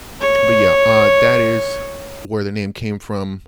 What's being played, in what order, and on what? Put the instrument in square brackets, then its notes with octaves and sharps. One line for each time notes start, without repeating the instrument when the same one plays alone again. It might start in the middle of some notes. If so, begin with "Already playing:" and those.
[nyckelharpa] C#5